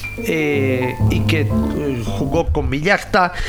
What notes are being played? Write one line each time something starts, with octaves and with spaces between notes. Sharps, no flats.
D7
A#3
F#4
G#2
C4
A5
D1
G#2
D2
D4
G2
C#3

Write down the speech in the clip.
eh, y que eh, jugó con Villacta,